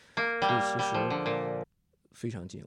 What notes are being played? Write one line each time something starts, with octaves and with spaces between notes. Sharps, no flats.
A#3
G3
A#3
G3
F3
D3
A#2